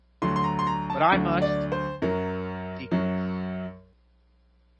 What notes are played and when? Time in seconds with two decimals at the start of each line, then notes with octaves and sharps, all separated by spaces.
0.22 D2 D3 F#3 C6
0.36 C6
0.44 A#5
0.59 C6
0.67 A#5
0.90 A5
1.12 D2 D3 F#3
1.42 D5
1.72 C5
2.02 F#2 F#3 A#4
2.91 F#2 F#3